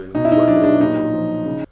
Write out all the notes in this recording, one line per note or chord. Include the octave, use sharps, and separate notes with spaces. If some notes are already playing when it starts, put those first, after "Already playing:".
B2 D#4
E4
D#4
F#3 D4
D4
A#2 D#4
F3
C#3